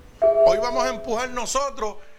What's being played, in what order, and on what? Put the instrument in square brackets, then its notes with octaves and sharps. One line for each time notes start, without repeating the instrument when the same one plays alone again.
[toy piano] G#4 E5